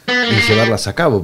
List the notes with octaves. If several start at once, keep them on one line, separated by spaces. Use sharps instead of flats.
B3
A#3
G3
A#3
G3